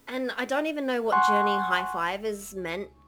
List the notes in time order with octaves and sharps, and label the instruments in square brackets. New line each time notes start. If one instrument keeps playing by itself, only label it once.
[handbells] F#5 G#5 C6 C#6 F#6